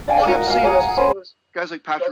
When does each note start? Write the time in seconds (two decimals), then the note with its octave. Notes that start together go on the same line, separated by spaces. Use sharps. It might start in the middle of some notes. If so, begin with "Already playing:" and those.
0.08 D5 F5 G5 G#5
0.26 D#4 F#4 A#4
0.47 A#4 D#5 F5 G#5
0.64 G#4 F#5 G#5 A#5
0.97 C#4 C5 G#5 B5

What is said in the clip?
all you have to say All you have is to say is, guys like Patrick.